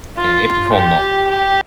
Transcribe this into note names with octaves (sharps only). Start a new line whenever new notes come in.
F4
G4
G4